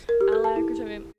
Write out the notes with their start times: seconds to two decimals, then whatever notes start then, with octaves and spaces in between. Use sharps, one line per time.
0.09 A#4
0.21 G4
0.32 A4
0.44 A5
0.56 E4